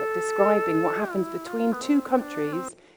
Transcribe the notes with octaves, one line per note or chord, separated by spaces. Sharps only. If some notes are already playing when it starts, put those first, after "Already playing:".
Already playing: A4
E4
F4
B3
C4
D4
C4